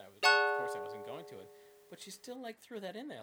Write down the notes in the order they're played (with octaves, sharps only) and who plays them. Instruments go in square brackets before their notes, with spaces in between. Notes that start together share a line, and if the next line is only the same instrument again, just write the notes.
[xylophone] G#4 D5 F#5 A5 C#6 F#6